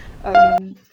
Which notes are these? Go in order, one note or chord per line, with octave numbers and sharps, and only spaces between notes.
F5